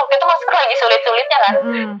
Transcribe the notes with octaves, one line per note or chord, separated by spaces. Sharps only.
C#5
B4
C#5
C#5
E5
D5
D5
C#5
B4